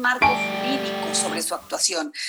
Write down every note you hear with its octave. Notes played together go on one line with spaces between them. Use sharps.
G3 A3 G4 G#5 A5 C#6 D7